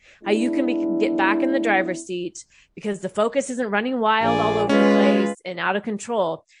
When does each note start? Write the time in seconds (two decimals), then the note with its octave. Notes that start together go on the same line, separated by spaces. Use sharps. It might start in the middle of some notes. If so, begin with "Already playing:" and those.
0.23 G#3 B3 D4 E4
4.22 A#1 G#4 D5
4.69 G#3 C#4 F4 B4